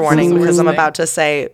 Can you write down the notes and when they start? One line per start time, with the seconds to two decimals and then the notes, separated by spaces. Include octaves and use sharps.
0.10 D#3
0.20 F3